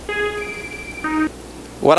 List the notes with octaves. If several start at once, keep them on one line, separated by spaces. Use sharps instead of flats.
G#4
D7
D#4